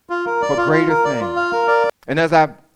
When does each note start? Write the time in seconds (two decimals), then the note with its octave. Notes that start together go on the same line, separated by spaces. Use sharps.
0.10 F4
0.26 A#4
0.42 D5
0.57 F4
0.73 F4
0.89 A#4
1.05 D5
1.21 F4
1.36 F5
1.53 A#4
1.68 D5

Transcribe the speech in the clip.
for greater things. And as I